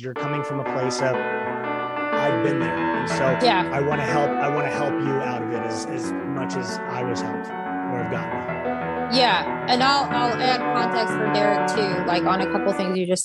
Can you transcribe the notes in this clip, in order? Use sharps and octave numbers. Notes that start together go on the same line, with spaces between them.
D4 A4
D4
D4
B2
B2
B2
A3 B4
A3
B2
D4
D4
D4
A3 D5
E3
E3
E2
E2
A3
E2 E5
E2
E3
E2
E2
A3
B3 E4
B3
F#4
D4
D4 B4
A2
E3
A2
B3
E3
A2 D5
B3
E3
F#2
F#2
F#3
F#3 E5
A3
F#3
F#2
A3
A3
F#3 F#5
F#2
F#3
E2
E2
B2
E2 E5
B3
E2
B3
E2
E2
B2
E2
E2
D3
D2
D2
B3
D3
F#3
F#3
D2
D3
D3 D5
F#3
D2
E2
E3
E2
E3 B4
B3
D4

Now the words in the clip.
You're coming from a place of I've been there. And so yeah, I want to help. I want to help you out of it as, as much as I was helped or have gotten out. Yeah. And I'll, I'll add context for Derek too, like on a couple things you just